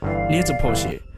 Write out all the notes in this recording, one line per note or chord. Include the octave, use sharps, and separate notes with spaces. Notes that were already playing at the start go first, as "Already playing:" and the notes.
G1 G2 E3 D5 F5
G1 E3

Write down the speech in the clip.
捏着破鞋